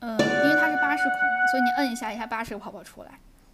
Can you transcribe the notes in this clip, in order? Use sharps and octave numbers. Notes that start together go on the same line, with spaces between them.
D5 F#5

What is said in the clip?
嗯，因为它是八十孔嘛，所以你摁一下，一下八十个泡泡出来。